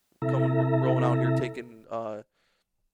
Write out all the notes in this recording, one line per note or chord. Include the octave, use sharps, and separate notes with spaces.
C3 E4 A4 E5 A#5